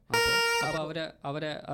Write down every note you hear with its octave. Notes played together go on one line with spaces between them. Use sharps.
A#4